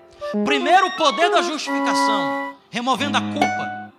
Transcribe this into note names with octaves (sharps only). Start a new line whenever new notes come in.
D5
G#3
G#4
F4
A#6
E6
C#6
G#4
F4
C#4 B5
G#2
F#5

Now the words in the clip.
Primeiro, o poder da justificação, removendo a culpa,